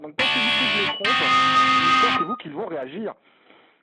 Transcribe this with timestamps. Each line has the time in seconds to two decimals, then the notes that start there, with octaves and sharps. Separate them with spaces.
0.20 D4 F#4
1.05 C4 F#4 D#6